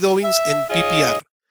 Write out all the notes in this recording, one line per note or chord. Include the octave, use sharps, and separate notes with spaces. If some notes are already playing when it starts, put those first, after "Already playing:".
E5
D#4 F4 G#4 C#5 D#5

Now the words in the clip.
Dobbins en PPR.